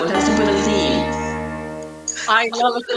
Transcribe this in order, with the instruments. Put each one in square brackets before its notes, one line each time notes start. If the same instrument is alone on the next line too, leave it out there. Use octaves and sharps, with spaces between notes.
[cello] D#2 [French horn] D#3 [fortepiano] D4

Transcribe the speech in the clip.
We'll have to put a theme. I love a